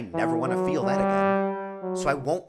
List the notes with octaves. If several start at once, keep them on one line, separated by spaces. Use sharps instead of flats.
E3
F#3
G3
F#3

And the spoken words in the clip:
never want to feel that again. So I won't